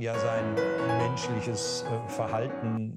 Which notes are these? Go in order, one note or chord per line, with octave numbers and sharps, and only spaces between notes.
F#1 C#5
F#2 E3
F#1 B4
F#2 E3 C#5
G#5
E2 B5
B2 B3
E2
B2 B3
G#1 G#5
G#2 F#3 C#4
G#1
G#2 F#3 C#4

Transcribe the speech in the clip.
ja sein menschliches äh, Verhalten